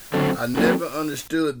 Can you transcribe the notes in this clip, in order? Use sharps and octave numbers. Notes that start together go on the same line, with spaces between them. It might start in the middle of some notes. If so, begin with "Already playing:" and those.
F#2 D3 F#3 C4 F#4 A4
F#2 A#2 F#3 C4 F#4 A4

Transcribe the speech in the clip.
I never understood